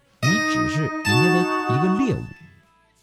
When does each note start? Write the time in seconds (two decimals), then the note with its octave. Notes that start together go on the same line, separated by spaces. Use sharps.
0.23 D#4 D#5
1.05 D#4 F#4 A5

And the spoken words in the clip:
你只是人家的一个猎物，